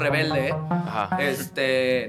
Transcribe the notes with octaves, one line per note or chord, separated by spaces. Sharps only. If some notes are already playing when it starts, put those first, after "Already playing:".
Already playing: C3
C#3
D#3
D#3
F3
F#3